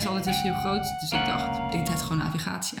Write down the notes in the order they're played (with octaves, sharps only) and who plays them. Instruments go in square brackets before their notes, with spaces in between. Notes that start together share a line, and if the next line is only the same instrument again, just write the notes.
[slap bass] A2 D#3 E3 [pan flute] F5
[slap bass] G1 C#2 [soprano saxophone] F#5 [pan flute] G5
[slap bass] F1 C#2 D3 [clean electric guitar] A#3 C#4 F#5 [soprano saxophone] F5 [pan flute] A#5
[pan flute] C#6